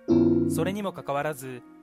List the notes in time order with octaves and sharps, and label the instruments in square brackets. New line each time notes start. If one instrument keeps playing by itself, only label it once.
[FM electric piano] G2 D#3 B3 C#4 E4 F4